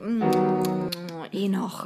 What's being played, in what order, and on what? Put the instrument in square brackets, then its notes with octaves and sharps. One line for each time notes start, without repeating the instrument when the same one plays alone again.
[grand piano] D#3 F#3 B3 F#4